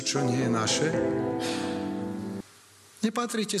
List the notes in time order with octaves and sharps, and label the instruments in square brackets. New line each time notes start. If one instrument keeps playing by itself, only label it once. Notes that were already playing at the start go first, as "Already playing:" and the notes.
Already playing: [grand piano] C4 E4
[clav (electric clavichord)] G3 B3 [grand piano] E4
[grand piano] A2 [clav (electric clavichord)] F3 A3
[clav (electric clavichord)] C3 E3 [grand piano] A3
[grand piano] A2 [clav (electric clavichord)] C3 E3
[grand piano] B3
G2
G2
A2
G3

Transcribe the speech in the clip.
čo nie je naše? Nepatríte